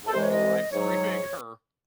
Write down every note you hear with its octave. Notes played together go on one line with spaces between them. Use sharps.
A4
C2 C3 E3 G#3 C5
C#5
D#5
G#2 F#3 C#5